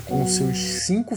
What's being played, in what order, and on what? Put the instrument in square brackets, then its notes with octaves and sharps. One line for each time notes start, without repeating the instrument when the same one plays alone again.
[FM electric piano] F#3 B3 F#4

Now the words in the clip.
com seus cinco